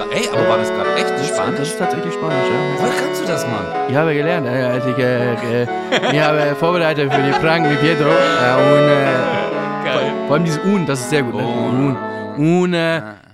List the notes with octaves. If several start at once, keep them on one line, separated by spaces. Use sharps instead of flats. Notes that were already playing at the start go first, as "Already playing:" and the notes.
Already playing: A2 G#3
A2 F#3 A3 C#5
B2 F#3 A3 D5
B2 A3 E5
B2 G#3 F#5
B2 F#3 A3 E5
D3 F#3 A3 F#5
C#3 E3 A3 E5
C#3 G#3 F#5
C#3 G#3 E5
D3 A3 D5
C#3 G#3
A2 F#3 A3 F#5
C#3 G#3 E5
C#3 G#3 E5
C#3 F#3 A3 F#5
B2 A3 F#5
C#3 E3 A3 C#5
B2 F#3 A3 D5
A2 E3 G#3
D3 G#3
C#3 F#3 A3
B2 A3 A4
B2 G#3
C#3 F#3 A3
B2 A3 A4